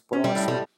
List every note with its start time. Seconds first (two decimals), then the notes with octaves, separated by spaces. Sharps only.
0.13 C#4
0.24 G3
0.35 A2
0.48 G3